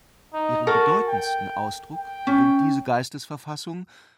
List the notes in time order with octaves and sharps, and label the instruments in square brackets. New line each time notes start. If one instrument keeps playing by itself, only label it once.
[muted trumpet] D#4
[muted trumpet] F#4 [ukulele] A4 A#4
[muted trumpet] G5
G5
[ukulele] C#4